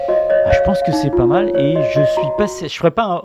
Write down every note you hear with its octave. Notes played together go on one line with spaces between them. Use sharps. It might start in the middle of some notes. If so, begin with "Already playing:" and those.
Already playing: C5 C#5 F5
F#4 D#5
C#5 D#5
C#5 F5
C#5
F5
D#4
F4
C#5
C#5
F#4 D#5
F#4 D#5
F#4 A#5
F#4